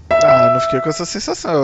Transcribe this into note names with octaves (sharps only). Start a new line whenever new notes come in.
E5
E5